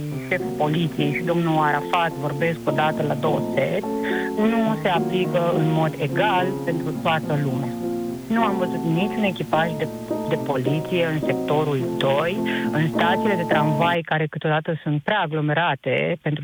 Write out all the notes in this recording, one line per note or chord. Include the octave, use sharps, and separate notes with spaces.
C3
F#3 A#3
C3
F#3 A#3
F3
C4 F4 A4
F3
C4 F4 A4
A#2
F3 A3 C4 D#4
A#2
F3 A3 C4 D#4
F#3
A3 C#4 A4
F#3
A3 C#4 A4
D#3
F#3 A#3 F4
D#3
F#3 A#3 F4
C#3
F3 C4
C#3
F3 C4
A#2
F3 C4 F4
A#2
F3 C4 F4
C3
F#3 A3 C4 F#4
C3
F#3 A3 C4 F#4
A#2
A3 D#4 A4
A#2
A3 D#4 A4
C3
F#3 C4 D#4
C3
F#3 C4 D#4
C3
F3 A3 C4
C3
F3 A3 C4
A#2
A3 D#4 A4
A#2
A3 D#4 A4
C3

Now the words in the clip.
șeful poliției și domnul Arafat vorbesc odată la două seri, nu se aplică în mod egal pentru toată lumea. Nu am văzut niciun echipaj de de poliție în sectorul 2, în stațiile de tramvai care câteodată sunt prea aglomerate pentru